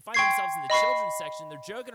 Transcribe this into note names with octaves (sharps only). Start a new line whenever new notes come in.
G5 C6 C#6 G#6 C7
D#5 B5 C#6 C7